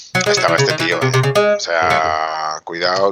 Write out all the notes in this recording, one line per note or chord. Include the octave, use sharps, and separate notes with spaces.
F#3
G#3
F#3
E3
C#3
D#3
E3
E3
C3
C3
C#3
G#3
F#3 A3